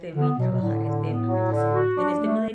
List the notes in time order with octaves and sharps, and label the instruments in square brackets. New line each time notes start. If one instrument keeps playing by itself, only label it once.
[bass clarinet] D3 [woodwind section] B3
[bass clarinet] B2 [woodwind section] F#3
[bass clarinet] B2
[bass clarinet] A2 [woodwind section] D3
[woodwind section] D3
B3
F#3
D3
F#4
D4
A3